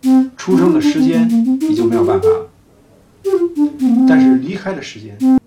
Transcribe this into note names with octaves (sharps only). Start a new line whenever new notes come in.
C4
C4
F4
D#4
D4
C4
A#3
A#3
C4
D#4
F4
F4
F4
G4
A4
G4
F4
D4
C4
A#3
C4
C4